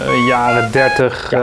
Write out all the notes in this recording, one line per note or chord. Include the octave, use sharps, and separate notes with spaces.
C#6
F5
G#5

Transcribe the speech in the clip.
jaren 30, Ja.